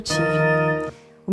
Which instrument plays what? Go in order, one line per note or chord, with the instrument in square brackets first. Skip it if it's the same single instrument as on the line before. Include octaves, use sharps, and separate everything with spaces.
[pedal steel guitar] D#3 F3 [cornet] A#4 [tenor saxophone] D#5 [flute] A6